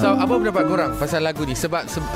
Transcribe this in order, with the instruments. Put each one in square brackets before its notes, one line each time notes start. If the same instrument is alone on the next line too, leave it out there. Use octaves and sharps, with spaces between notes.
[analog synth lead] C4 [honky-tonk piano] D4
[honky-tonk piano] F4
[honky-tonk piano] D#3 C#5 [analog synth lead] E6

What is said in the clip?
So apa pendapat korang pasal lagu ni Sebab se-